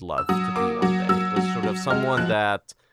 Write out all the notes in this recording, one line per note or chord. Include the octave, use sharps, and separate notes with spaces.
E6
F#3 D#6
A#3 D6
F#3
F#3 E6
F#3
F#3
G#3 F6
F3 F#6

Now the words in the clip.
love to be one day. Just sort of someone that